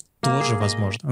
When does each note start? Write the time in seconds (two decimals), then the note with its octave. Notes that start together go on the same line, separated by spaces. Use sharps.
0.23 A#3
0.41 G#4
0.61 D#5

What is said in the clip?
тоже возможно.